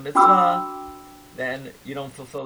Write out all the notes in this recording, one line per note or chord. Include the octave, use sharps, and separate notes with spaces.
D4 F#4 G5 B5 D6 E6